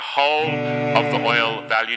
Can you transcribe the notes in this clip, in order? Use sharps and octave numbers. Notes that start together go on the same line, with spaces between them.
B2 D3